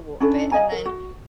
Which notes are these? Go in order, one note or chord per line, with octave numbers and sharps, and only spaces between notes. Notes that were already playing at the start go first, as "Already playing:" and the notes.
C#4 D4 E4 A4
D#5 F5 G#5 A#5
A#4
F#4